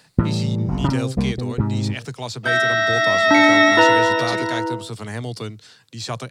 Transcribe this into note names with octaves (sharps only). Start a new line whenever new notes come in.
A2 E3 F3 G3
F#1 B1
C3 B3 C4
C2 G3 A#3
B2
G#2 C3
E5 G6 A#6
D4 C#7
E4 B4 A#5